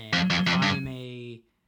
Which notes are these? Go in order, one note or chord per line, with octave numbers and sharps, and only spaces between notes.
F2
F2
F2
G2